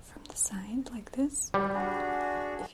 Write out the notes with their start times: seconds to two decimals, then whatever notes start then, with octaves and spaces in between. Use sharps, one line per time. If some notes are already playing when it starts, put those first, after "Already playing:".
1.54 G3
1.74 D4 F#4 G#4